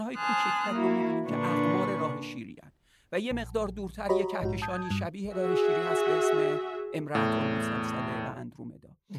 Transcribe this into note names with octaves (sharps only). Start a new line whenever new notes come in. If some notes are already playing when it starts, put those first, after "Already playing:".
G#5 A5 C6 D#6 F6 F#6
A#3 E4 F#4
A#2 D3 D4 B4 C#6
A#1
F#4 G4 C#5 D#5 A#5 B5
A#1 G#2 F#4
A5 D#6 G6 G#6
G2
F#4 G#4 E5
E2 A2